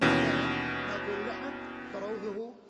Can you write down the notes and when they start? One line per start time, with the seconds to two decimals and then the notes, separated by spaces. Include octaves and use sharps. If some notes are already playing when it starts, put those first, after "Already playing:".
0.01 D#2 B2 E3 C#4